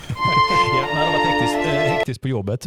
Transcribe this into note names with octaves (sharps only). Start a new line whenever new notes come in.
D4 F4 A4 C6
A#5
E5